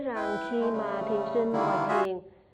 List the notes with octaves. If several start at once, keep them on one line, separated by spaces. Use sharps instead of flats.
E4 B4 G5
G#3 A3
C#3 G3 A3
D3 D#3 G3 A#3 E4
F4 F#4 G#4 E5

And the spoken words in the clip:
rằng khi mà thiền sinh ngồi thiền